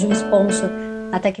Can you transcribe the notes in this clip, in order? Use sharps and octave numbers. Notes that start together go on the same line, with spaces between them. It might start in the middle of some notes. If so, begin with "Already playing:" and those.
Already playing: B3 D4 F#4 C#5
A3
A3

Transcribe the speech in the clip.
de um sponsor, até que